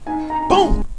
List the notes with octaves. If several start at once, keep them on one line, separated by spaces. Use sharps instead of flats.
D#4 G#5
A#5
G#3 G#5